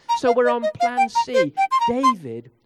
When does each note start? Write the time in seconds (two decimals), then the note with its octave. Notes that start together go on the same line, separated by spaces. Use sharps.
0.09 A#5
0.26 F5
0.45 D#5
0.63 D#5
0.80 F5
0.97 G5
1.15 A#5
1.34 C5
1.57 G5
1.72 C6
1.80 A#5
2.04 C6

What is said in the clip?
So we're on plan C. David